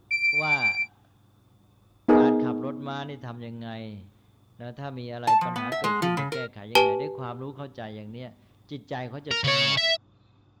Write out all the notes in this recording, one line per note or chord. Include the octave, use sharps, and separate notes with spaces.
D7
B3 D#4 G#4 A#4
A5
F3
B3
E5
G#3
F3
C#3
A#4
G4 B4 G#5 A5 G7
A#4
C#3 C#5
E5